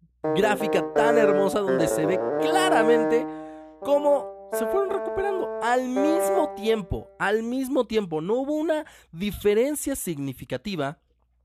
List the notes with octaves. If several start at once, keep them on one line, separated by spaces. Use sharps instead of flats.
D#3
C3
D#3
D3
C3
A2
A2
G2
A2
A#2
D3
D#3
G3
A3
A3
G3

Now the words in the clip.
gráfica tan hermosa donde se ve claramente cómo se fueron recuperando al mismo tiempo, al mismo tiempo. No hubo una diferencia significativa